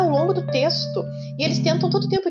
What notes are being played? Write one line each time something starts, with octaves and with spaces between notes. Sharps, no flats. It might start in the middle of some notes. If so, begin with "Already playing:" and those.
Already playing: C#3 F#3 A3
C#5
D5
C#3 E3 G#3 B3